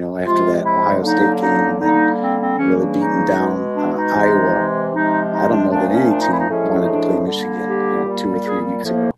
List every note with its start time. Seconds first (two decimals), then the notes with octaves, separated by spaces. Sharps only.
0.24 C3 F3 G#3 F4
0.63 E4
1.02 D3 F#3 A#3 D#4
1.41 D#4
1.80 D3 G3 A#3 D#4
2.20 C4
2.39 C4
2.58 C#3 E3 G3 A#3 C#4
2.78 D4
2.97 D#4
3.37 B2 G#3
3.76 D4
3.95 D#4
4.15 C3 E3 G#3
4.93 C3 F3 G#3 D#4
5.32 D#4
5.51 D4
5.71 A#2 F3 A3 D4
5.90 C#4
6.10 D4
6.20 D#4
6.29 E4
6.39 D#4
6.49 A2 F3 G#3 C#4
6.84 D#4
6.88 D4
7.27 D3 G3 A#3
7.66 G4
8.05 A#2 G3 A#3
8.44 G#4
8.83 A2 F3 A#3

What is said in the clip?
know, after that Ohio State game and then really beating down uh, Iowa. I don't know that any team wanted to play Michigan. You know, two or three weeks ago.